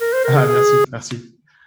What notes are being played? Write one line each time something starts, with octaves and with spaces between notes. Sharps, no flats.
A#4
C5
A#4
G#4
G#4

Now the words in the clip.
Ah, merci, merci.